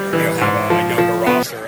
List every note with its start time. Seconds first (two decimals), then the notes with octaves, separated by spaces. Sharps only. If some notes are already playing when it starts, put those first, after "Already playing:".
Already playing: G3
0.13 E3
0.41 G#2
0.70 F3
0.98 F3
1.27 B3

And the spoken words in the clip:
you know, have a, a younger roster.